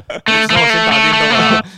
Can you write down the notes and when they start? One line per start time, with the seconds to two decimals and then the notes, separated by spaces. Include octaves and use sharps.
0.28 A3
0.50 A3
0.57 A#3
0.70 A3
0.92 A3
1.13 A3
1.30 A#3
1.35 A3